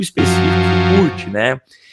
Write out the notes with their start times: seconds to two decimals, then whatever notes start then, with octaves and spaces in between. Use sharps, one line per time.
0.18 F#2 F3